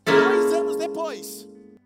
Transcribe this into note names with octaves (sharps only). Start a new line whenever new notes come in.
G#3 A#3 C#4 E4 A4